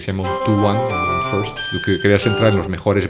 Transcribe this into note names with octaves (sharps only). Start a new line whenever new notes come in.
G3 C4 C6
G3 C4
G3 C4
G3 C4
A2 D3 D6
C3
C3
A2 D3
G6
D3 G3 F6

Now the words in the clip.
se llama un 2-1 y no un first. Si tú que- querías entrar en los mejores